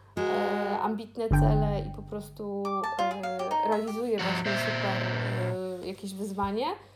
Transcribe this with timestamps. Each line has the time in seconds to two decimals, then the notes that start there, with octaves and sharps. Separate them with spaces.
0.17 G#3 F#4 A#4
1.31 G1 D3 G5
2.65 D6
2.84 A5
2.99 F4
3.11 G#4
3.23 F5
3.39 G4
3.51 D#4
3.72 E5
3.87 G4
4.19 G2 F3 F#4
4.46 A#2 C5 E5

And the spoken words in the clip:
e, ambitne cele i po prostu e, realizuje właśnie super e, jakieś wyzwanie